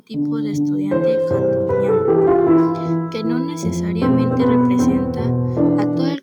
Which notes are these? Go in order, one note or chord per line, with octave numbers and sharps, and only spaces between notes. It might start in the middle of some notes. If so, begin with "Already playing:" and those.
D3
D3
E3 C5
C2 C5
C2 B4
A4
E3 G4
G4
F4
E3 E4
E3
E3
F2
B2 C4
C4
B2 B3
E2 C4
B2
E3 D4
E3